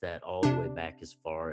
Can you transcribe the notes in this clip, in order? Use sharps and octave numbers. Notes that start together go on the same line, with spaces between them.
C3 D4